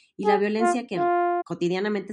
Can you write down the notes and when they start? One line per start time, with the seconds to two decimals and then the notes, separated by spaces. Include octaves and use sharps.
0.25 G#4
0.61 F4
0.96 F4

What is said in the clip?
y la violencia que cotidianamente